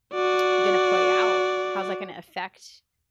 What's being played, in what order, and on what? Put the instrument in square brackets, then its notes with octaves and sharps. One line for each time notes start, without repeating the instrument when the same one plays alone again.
[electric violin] F#4 D5